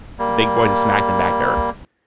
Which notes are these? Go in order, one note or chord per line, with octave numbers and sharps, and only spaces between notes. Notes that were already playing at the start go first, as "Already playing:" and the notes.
G3 A#3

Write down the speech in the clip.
The big boys have smacked them back to earth.